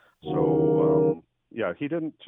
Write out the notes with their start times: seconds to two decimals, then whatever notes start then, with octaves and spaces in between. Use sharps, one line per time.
0.24 D#2 C#3 F#3 A#3 F#4